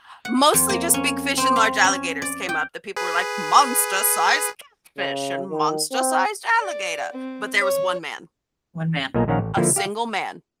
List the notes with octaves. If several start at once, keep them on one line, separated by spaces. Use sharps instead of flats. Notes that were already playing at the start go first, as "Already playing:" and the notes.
F#5
F2
A#3
C#4
C4
F5
C#4
D5
G5
G#4 B4
C#3
D#3
C4
D5
C4
C#5
B1 A#2 A#3 D#5 G#5 A#5
A#1 D#3 C#4 F5 F#5 A#5
A1
D3 F3 A#3 E4
G4 F5 G5